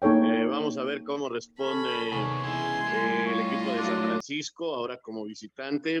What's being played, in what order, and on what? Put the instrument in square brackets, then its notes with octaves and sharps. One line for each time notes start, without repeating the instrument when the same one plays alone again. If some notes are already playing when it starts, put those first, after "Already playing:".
[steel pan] A#3 D#4 A4 C#5 G5
[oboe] C#4 [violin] A4 B5
[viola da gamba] C3 D#3 [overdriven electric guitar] B3 G#4 [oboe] C#5
[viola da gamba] E2 E4 [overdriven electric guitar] C#3 G#3 [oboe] G#5 [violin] C6
[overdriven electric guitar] A2 [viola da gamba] G3
[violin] F4 D#5 [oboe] C#5
[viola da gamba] F#3 A3 [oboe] D4